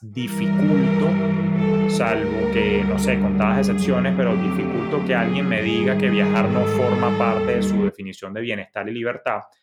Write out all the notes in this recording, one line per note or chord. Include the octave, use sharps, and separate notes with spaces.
G2 E3 G3 A#4
A4
D2 D3 G3 A#4
G#4
F2 D3 F#3 A3
G4
G4
G#4
G#2 D#3 G3 G#4
G#4
A4
D#2 D#3 G3